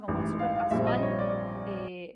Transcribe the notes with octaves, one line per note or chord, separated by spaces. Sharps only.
A1 G#2 E3
F5
F5
A#1 A#2 G3 C4 E5
D#5
C#5
D5